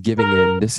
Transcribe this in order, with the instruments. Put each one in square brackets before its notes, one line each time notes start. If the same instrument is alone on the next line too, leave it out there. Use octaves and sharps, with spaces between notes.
[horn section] A#4